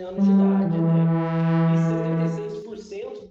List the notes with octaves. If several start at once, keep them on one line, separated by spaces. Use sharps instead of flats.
G3
E3